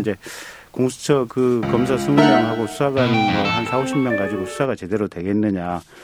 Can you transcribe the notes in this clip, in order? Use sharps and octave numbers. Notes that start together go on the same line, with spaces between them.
C#2
A3 D#4 A#4 E5 F#5 F6 G6
B2
G5
F2
A4
A4
C4
C#6
D5
G#4
F#4
A4